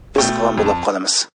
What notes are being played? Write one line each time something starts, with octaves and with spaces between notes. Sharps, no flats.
B2 A3 G5
F2
A5